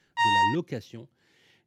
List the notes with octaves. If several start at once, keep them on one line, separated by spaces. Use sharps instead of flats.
A#5